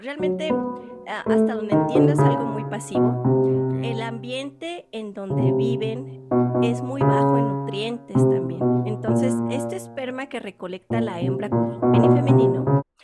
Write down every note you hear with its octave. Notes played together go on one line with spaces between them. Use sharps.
F#3
B3
A3
D#3
D3
C#3
B2
C3
C#3
C3
B2
B2
C#3
C3
B2
A#2
A#2
C3
A#2
B2
A#2
B2
C3
C#3